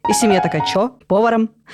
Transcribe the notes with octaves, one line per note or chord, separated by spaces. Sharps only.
A#5
G#5
F5
F#5
G#5
A#5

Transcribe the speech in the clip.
И семья такая, что, поваром?